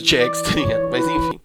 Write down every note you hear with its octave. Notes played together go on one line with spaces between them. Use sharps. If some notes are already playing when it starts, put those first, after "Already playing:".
Already playing: E3
D5
C#5
E3 B4